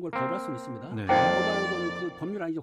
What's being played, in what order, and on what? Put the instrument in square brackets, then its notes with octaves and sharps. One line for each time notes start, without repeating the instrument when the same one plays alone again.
[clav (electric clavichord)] A#3 C4
[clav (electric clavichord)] F2 A#3 [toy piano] D#4 C5 G5 [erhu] D5